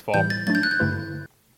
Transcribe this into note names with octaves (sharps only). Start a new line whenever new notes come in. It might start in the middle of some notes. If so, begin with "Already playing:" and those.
A2 E3 G3 G6
A6
F#3 A3 D4 A6
G6
F#6
G6
G2 D3 A3 E4 B4